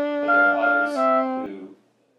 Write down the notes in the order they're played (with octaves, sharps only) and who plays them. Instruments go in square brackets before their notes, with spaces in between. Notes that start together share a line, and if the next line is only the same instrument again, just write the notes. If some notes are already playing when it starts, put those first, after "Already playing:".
Already playing: [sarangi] D4
[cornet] F5
F5
[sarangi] C4 [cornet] E5